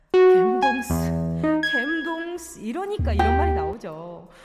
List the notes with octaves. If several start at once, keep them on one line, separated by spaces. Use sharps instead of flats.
F#4
G#5
E2
D#4
G#6
D#2
G4